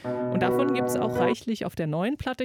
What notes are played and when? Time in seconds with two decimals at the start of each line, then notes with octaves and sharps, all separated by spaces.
0.04 B2
0.41 B3 F#4 B4
0.78 B2
1.15 B3 F#4 B4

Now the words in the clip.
Und davon gibt es auch reichlich auf der neuen Platte.